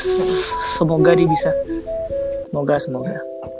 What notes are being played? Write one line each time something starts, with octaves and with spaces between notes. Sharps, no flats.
F#4
B5
F#4
G#5
C#5
E4
E5
C#5